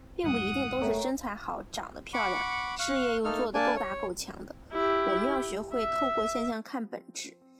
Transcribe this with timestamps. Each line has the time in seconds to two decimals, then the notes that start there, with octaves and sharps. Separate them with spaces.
0.24 F1 G#2 G3 F#5 D#6
0.81 A3 A#4 C#5 G5
2.14 F#5 B5 C#6 D6
2.79 F5 C#6 F#6
3.24 A3 A#3 D#4 A4 F6
3.54 A#3 D4 D5 G#5 A5
3.76 C#5
4.73 E4 G4
5.74 E5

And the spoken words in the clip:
并不一定都是身材好、长得漂亮、事业又做得够大够强的。我们要学会透过现象看本质。